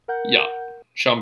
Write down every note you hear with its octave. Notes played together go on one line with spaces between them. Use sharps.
A#4 F#5 G6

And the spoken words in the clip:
Yeah, Sean